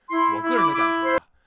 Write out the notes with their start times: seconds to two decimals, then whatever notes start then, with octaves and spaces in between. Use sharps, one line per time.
0.10 E4 C6
0.41 E4
0.56 D6
0.72 E4 D6
1.02 C5 C6